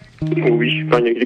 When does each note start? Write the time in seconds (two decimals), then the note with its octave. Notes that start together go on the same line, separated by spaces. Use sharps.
0.22 D#3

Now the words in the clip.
Oui, enfin, il.